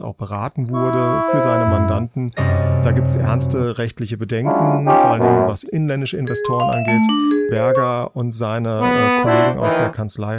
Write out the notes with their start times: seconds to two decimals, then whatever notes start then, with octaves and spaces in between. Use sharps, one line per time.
0.74 E4 C#6
1.28 C5
1.66 F#2
2.37 F1 F#2 C3 G3 D#5 A#6
4.45 F#3 G#3 C#4 D4 E4 F4
4.85 C#4 D#4 F4 G4
5.18 F#2 B2
6.27 G#4
6.45 C6
6.60 F5
6.73 E5
6.88 A3
7.09 D4
7.31 G#4
7.56 C5
7.75 C#6
8.81 B3
9.25 D4 E4 F#4 C5 D5
9.60 D#2 D#3 E3